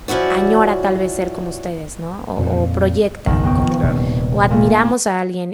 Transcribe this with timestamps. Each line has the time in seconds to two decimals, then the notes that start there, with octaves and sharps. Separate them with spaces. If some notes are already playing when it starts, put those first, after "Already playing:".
0.08 F3 C#4 E4 F#4 D5
2.39 F2 A#2
3.27 F#1 B1 E2 D#3
3.43 B2 G5
3.83 D#1 C3
4.50 A#2 A3